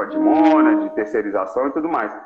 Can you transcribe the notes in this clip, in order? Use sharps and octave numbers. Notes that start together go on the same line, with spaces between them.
D#4